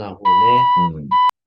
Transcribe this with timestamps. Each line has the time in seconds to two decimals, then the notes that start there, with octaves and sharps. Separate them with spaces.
0.25 B5
1.11 B5